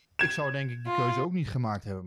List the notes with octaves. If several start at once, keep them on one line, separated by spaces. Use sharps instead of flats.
G#6 E7
F4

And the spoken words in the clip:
Ik zou denk ik die keuze ook niet gemaakt hebben.